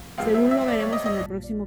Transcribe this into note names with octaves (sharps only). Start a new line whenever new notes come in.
C#2 C3 F3 G#3 C4 F5
E5
E5
D5
C#5
D#5
D#5